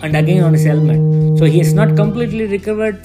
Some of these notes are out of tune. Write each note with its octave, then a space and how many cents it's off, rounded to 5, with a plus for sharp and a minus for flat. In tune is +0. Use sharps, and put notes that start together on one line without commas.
D#3 -5